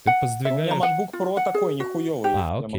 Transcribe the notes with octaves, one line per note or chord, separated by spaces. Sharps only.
F#5
E5
A#5
F#5
F4
F#5
G#4
F#4
G4